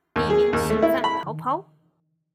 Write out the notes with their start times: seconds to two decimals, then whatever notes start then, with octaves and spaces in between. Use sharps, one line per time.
0.16 D#2
0.30 G#4
0.53 D#2
0.70 A3
0.83 E4
1.04 B5